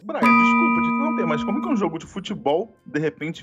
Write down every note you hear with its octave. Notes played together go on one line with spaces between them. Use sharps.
A#3 B5 D#6 D7